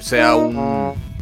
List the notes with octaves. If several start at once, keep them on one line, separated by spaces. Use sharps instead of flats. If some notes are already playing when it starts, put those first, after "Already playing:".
D#4
C#3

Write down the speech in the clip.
sea un,